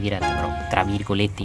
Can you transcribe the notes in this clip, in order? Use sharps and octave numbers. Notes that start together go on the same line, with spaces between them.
D2 F4 F5 G#5 G#6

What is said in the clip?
diretta, però tra virgolette